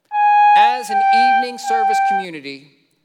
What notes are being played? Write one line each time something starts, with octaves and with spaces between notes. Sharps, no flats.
G#5
G5
G5